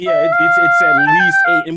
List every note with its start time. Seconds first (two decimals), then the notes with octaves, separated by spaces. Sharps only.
0.07 E5
0.32 F5
0.98 G5
1.07 A5
1.20 G5
1.32 G5
1.44 F5